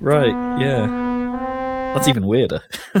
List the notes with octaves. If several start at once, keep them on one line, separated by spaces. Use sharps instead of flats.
B3
B3
C4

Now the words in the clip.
Right? Yeah. That's even weirder.